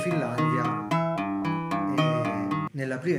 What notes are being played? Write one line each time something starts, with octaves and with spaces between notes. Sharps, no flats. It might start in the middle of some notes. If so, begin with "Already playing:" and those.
Already playing: D#5
A#2
D#3
G#2
E3 E5
G2
E3
G2
D#3 D#5
G2
D#3